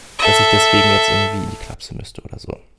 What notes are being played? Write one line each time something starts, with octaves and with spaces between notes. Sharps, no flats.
A4 E5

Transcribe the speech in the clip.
dass ich deswegen jetzt irgendwie in die Klapse müsste oder so.